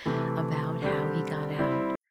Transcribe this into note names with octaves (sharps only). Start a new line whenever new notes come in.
C3 E3 A3
D3 G3 C4 G4
G3 C4 E4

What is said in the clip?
about how he got out